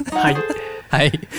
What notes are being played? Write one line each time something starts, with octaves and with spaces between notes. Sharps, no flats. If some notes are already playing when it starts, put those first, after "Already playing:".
D#4 F#5
G#4 A4 C5